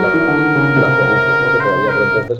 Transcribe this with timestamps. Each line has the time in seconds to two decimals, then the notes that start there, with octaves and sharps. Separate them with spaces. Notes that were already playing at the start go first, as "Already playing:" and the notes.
Already playing: F#3 A#4
0.14 E3
0.28 D3
0.34 D#3
0.55 C#3
0.76 C3
1.60 C5
1.88 A#4